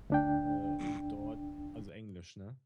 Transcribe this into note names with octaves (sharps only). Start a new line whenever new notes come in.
D2 D4 G5